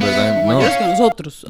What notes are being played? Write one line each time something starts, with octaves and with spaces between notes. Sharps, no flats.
B3 E5 F5
C#4 F5